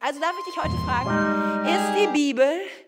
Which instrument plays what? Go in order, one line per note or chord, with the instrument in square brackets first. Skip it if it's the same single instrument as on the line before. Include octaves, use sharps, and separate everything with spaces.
[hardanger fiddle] C6
[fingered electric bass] E2 G2 A#2
[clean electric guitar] G3 D#4 [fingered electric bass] G#3
[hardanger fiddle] G4 G#4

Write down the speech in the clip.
Also darf ich dich heute fragen, ist die Bibel